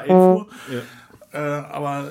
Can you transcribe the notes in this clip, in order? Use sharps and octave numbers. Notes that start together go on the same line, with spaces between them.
F#3